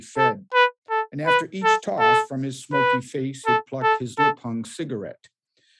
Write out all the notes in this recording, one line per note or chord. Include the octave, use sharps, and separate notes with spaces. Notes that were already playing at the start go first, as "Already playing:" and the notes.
A4
B4
A4
B4
A4
A4
B4
A4
A4
A4